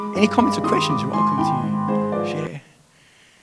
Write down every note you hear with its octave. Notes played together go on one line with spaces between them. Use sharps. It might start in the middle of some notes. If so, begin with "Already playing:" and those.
Already playing: G#3 B5 D6
G2
G#3 B5 D6
D#3 C6 D#6
G#2 B5 D6
G#2 G#5 C6
D#3 G5 B5
G#2
G#2 G#4 C5
F3 B4 D5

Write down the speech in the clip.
Any comments or questions, you're welcome to share.